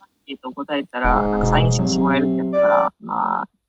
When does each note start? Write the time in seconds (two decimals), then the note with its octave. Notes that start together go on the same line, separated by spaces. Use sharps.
1.05 D#1 G#2
1.43 B2
1.79 C3 F#3
2.53 D5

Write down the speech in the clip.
ケートを答えたら、なんかサイン色してもらえるってやったから、まあ、